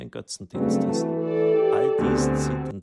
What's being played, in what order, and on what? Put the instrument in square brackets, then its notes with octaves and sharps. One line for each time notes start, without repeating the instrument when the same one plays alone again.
[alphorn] G2 [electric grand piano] C#3 F#3 C4 [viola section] A3
[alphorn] E3 [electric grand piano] F#4 A5
[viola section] A4 D5
[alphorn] G4
[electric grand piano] D2 B2 D3 [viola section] C4 [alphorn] G4